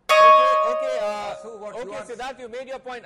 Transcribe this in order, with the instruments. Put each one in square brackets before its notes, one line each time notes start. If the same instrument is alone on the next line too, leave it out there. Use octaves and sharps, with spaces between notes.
[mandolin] C#5 D#5